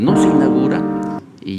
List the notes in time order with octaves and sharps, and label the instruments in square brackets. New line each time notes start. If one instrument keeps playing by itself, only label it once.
[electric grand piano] D3 G3 A#3 D#4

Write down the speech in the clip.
no se inaugura y